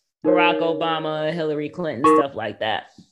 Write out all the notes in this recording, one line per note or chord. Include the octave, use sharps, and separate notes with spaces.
D#4 A#4 C#5
D#4 A#4 C#6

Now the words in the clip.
Barack Obama, Hillary Clinton, stuff like that.